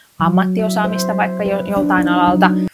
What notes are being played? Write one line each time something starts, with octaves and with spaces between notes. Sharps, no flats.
F#3
E5
C5
B4
D4
D#4
F#3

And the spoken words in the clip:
ammattiosaamista vaikka jo, joltain alalta,